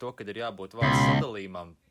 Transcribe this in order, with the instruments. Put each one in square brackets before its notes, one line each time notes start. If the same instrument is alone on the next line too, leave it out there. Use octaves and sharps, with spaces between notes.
[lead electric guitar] C#2 [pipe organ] B2 B5 C6